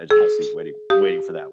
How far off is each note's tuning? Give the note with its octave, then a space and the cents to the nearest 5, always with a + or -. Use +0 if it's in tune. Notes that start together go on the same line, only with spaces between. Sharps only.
G#4 +40 E6 +10
G4 -5 F5 +0 D#6 +0